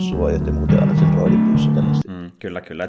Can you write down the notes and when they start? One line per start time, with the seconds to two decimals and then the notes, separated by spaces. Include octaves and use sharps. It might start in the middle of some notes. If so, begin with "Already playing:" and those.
Already playing: F#3
0.13 D2
0.41 D2
0.69 D3 D#3 G3
0.97 D2 D#3 G3
1.25 D3 F#3 A3
1.54 D3
1.83 D3